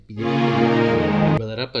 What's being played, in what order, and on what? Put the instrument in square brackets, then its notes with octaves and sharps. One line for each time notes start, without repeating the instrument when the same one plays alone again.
[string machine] C#3 A#3 C#4 F4 G#4
A#2 A#3 D#4 A#4
F2 D#3 G#3